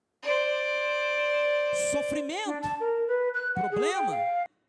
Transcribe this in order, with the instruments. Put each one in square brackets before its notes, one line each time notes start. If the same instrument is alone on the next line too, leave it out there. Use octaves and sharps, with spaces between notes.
[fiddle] C5 D5
[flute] D4
A5
A#4
B4
F#6
F#5
G#4
G5
F5